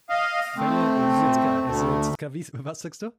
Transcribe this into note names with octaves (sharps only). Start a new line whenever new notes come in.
D#5 F5
A3 C4
D2 A3